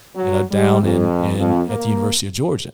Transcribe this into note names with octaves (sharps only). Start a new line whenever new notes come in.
F#3
G3
F2
F2
A#3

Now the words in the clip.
you know, down in, in at the University of Georgia.